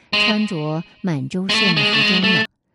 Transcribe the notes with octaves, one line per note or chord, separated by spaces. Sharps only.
G#3
G#3
A3
G#3
A3
G#3
A3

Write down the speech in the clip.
穿着满洲式样的服装了。